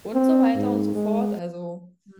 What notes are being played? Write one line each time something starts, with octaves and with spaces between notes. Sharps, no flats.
C4
G#2
G#3